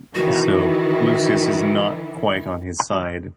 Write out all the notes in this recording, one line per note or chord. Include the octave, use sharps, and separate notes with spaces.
D#3 E3 E4 F#4